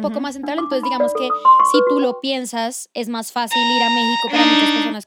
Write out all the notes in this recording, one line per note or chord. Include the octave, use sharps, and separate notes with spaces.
D4
D6
D#4
B5
D5
A4
D#6
C6
C#6
B4
F#4
G5
A#5
D4 D#4